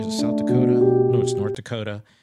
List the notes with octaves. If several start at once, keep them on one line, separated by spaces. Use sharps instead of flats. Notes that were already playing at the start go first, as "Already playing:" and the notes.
Already playing: A3
D4
B2
G4